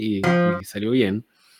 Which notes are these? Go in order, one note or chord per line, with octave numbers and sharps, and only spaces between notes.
F3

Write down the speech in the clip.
y, y le salió bien.